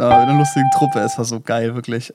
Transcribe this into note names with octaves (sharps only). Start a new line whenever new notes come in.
G5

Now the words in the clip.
einer, mit einer lustigen Truppe. Es war so geil, wirklich.